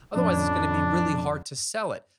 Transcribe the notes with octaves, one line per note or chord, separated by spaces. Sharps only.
F2 A2 F3 C#4 D4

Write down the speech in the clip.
Otherwise, it's going to be really hard to sell it.